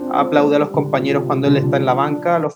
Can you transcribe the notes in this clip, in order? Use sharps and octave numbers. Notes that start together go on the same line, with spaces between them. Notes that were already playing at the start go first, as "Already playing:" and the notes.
Already playing: C4 D4 F4
C4
A#3
G3
D3
A#2
C3
D3
F3
D3
F3
D4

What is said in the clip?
aplaude a los compañeros cuando él está en la banca, los